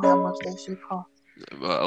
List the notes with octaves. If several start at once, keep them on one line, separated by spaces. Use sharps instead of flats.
C#4 G#4 C#5 D#5 B5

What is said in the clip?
how much that shit costs? A